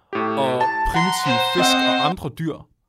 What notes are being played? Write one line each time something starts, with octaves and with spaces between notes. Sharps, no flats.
A2 G4
A5
F#5 A#5 C6
C5
C4 D#5 F#5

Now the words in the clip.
og primitive fisk og andre dyr?